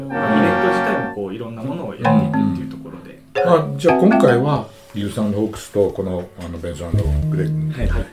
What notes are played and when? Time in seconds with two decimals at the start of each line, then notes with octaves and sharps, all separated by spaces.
0.11 F#2 A#3 C#4 F#4 G5 A5
2.05 D#3 A3 C#5 G5 G#5 B5
2.34 C4
3.35 G#4 C5 C#5 F#5
3.88 C4 F#4 B4 E5 F#5 G#5
4.11 G#3 C4 F4 E5 G5
4.28 F#5
6.93 G#2
7.05 D2
7.22 D#3
7.81 E1